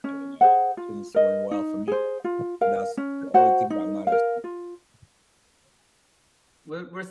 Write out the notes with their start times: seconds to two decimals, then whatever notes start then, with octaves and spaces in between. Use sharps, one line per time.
0.04 C#4
0.41 G#4 C5 F#5
0.77 F4
1.14 A#4 D#5
1.51 D#4
1.88 G#4 C5
2.24 F4
2.61 A#4 F5
2.97 C#4
3.34 F#4 C5 F#5
3.70 D#4
4.07 A#4 F5
4.44 F4